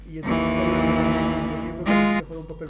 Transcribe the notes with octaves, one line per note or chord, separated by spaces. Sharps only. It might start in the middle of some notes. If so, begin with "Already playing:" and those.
D#2 E3
G#3 F4